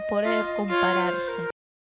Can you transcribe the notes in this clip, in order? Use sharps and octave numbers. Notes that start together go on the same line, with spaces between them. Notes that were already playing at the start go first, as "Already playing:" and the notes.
Already playing: D#5
F4
F4 C#5
C5
A#4